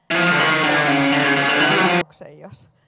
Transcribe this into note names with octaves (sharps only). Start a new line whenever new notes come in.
E3
F3
D3
D#3
D3
C#3
D3
C#3
C#3
D3
E3
G3
F#3
F3